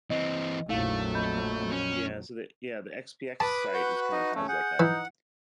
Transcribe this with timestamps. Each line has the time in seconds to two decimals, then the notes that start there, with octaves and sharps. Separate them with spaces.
0.10 E3 C4 D#5
0.69 A#1 F2 F#3 A3 D#4 E4 F5
1.15 D#5 B5 G6
1.71 C#4
3.40 B4 A5 B5 D6 D#6
3.74 F#4 F#5 G6
4.12 D#4 D#5
4.36 A3 C#4
4.48 G#4 F#5 G6
4.80 E3 D#4